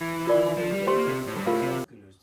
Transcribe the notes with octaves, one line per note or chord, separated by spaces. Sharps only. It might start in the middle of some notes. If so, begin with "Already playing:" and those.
Already playing: E3
F4 A#4 D5
F3
G3
A3 G4 C5 G5 C6
A#3
C3
A2
G2
A2 F4 A#4 F5
C3